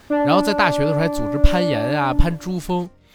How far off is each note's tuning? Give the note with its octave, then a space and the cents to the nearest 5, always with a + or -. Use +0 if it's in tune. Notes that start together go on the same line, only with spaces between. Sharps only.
D4 -10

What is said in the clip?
然后在大学的时候还组织攀岩啊，攀珠峰，